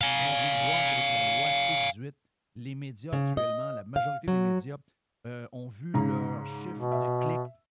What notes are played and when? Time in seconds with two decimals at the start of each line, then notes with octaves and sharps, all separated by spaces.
0.01 F5 G#5
3.13 C#3
3.37 D#5
3.96 F5
4.28 F#3
5.94 G#2 C#3 A#5
6.74 B2
6.92 E5